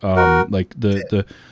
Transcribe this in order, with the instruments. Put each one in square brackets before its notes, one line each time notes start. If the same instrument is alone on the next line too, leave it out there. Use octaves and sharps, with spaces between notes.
[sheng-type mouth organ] F#4 A#4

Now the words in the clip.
Um, like the the